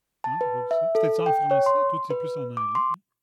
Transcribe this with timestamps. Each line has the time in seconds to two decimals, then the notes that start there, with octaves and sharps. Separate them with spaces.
0.24 A5
0.41 B4
0.71 E5
0.95 A4
1.26 G5
1.51 C#5
1.66 C6
2.11 B4
2.57 D6
2.75 C6